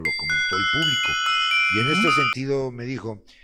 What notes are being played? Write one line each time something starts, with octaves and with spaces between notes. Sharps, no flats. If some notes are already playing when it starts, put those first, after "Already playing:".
C7
F#6
E6
F#7
D#7
E6
D7
D#6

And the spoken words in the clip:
lo comentó el público. Y en este sentido me dijo,